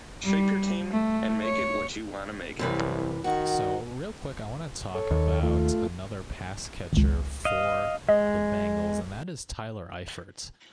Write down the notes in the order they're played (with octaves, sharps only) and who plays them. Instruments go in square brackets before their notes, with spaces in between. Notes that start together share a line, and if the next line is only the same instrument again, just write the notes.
[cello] G3
A3
C#5
[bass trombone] C2 [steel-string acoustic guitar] F#2 C3 E3
[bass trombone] D#3 [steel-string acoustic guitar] F#4
[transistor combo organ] A4 C#5
[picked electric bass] D#2
[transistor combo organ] A3 F4
[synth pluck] G#1 C#2
[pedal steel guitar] D#5 F5
[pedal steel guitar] G#3 [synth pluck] D#5